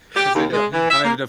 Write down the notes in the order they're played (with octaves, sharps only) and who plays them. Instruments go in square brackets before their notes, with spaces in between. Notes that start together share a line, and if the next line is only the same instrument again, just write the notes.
[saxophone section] G4
D#2
G#3
E3
E5
A#3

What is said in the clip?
Ja, ja. Haben wir wieder